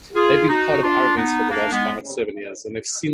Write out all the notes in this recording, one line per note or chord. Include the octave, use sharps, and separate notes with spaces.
F4 G#4
D#4 F#4
D4 F4
B3 D#4
A#3 D4
G#3 B3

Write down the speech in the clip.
They've been part of our events for the last five, seven years, and they've seen